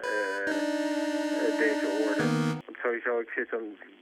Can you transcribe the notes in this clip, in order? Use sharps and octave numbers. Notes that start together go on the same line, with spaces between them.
B4
D4 D#4
D#3 A#3 B3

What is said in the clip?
eh, eh, deze orde. Want sowieso, ik zit dan